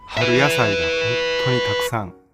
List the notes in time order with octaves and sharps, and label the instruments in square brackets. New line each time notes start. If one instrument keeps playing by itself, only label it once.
[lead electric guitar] B4 E5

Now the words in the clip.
春野菜が本当にたくさん